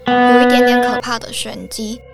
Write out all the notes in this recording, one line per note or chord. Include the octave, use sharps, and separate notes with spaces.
B3